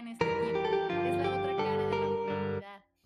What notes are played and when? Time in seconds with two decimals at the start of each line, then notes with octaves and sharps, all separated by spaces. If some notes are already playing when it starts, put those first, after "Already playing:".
0.21 F2 E3 G3 A#4
0.55 G4
0.65 A4
0.73 G4
0.89 G2 D3 F3 F4
1.24 G4
1.58 G2 D3 G3 A4
1.93 A#4
2.28 G2 D3 G3